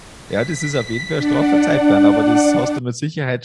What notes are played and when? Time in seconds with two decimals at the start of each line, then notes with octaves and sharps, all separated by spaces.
0.25 B6
1.12 D4 D5 F#5